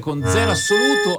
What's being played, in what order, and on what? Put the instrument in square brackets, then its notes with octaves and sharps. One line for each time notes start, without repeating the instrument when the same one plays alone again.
[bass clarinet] F#2 [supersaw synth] A6
[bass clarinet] G#4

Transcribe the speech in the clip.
con zero assoluto